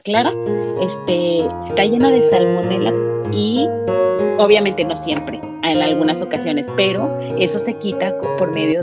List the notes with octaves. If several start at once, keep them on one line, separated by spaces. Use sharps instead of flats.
A#2
G#3
C#3
D#4
F2
D#3
D#3
F3
A#2
G#3
G#2
A#3
F#3
G#3
D#2
D#2
D#4
D#4
F3
B3
B3
B2
C#4
D#3
D#3
C#4
C#3
G#3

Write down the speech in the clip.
clara este, está llena de salmonela y obviamente no siempre, en algunas ocasiones, pero eso se quita por medio